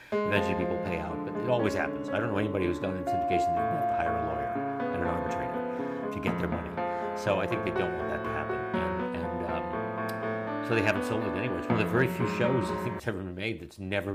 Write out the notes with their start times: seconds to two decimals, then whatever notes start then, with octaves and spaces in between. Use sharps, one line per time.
0.12 G#3
0.36 F3
0.61 F3
0.85 F3
1.10 D3
1.35 G#3
1.59 C#4
1.84 D3
2.08 C#4
2.33 D3
2.58 D3
2.82 C#4
3.07 F4
3.32 F4
3.57 A2
3.81 F4
4.06 A2
4.31 F4
4.55 C#3
4.80 B3
5.05 F3
5.29 F3
5.54 B3
5.79 C#3
6.03 G#3
6.27 F2
6.52 F2
6.77 F3
7.02 G#3
7.27 F3
7.51 A2
7.76 F#4
8.00 A2
8.24 A2
8.49 F#4
8.74 F#3
8.99 B3
9.23 F3
9.49 F3
9.73 A2
9.98 A2
10.23 A2
10.47 D4
10.71 D4
10.96 B3
11.21 D4
11.46 D4
11.70 F2
11.95 F#3
12.20 G#2
12.44 F#3
12.68 G#2